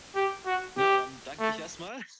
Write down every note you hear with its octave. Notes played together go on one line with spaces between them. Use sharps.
G4
F#4
G4
A3